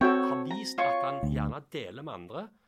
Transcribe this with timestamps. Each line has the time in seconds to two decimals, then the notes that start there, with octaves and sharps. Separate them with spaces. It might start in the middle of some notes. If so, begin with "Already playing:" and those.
0.01 C4 F#4 A4 C#5 E5 G5
0.50 A#5
0.78 F4 C#5 C#6
1.23 D2